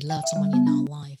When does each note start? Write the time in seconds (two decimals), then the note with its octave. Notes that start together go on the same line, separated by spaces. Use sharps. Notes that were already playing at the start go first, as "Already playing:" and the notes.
0.10 G5
0.23 E5
0.36 G3
0.53 B3
0.67 D4